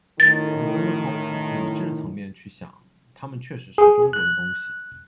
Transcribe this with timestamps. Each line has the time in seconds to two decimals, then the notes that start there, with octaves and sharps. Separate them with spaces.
0.20 F#2 A2 D#3 A6
3.78 G#4
4.13 F#6